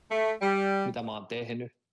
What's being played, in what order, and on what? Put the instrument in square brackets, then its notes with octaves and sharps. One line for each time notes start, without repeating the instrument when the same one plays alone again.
[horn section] A3
G3